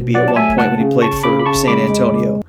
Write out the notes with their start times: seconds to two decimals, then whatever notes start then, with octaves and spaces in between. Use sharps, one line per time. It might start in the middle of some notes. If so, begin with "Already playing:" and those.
Already playing: B2
0.15 F#3 D5 F#5
0.28 A5
0.36 A3 E5 G#5
0.58 C#3 F#5 A5
0.80 C#3
1.02 C#3 A5 C#6
1.23 C#3 B5 D6
1.39 B5
1.46 C#3 A5 C#6
1.68 G#3 B5 D6
1.90 G#3
2.11 C#3